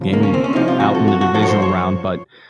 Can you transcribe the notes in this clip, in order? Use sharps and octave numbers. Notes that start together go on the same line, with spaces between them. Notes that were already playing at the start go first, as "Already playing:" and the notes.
Already playing: D#2 C#3 F3
A#3
C#4
C4
C#4
C2 C3 F3 D#4
F4
F#4
A4
F#4
F#4
F#2 F3 A4 C#5
C5
C#5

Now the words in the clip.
game. We out in the divisional round, but